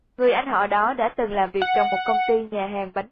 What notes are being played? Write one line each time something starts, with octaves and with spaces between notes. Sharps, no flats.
F#5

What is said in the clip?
người anh họ đó đã từng làm việc trong một công ty nhà hàng bánh